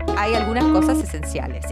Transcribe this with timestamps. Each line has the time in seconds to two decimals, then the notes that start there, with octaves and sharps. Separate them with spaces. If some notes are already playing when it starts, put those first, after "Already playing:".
0.08 G#4
0.34 F#5
0.60 D#4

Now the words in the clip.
hay algunas cosas esenciales.